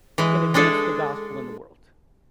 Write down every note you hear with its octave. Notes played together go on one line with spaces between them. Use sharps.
E3 G#3
G#3 D4 G#4 A4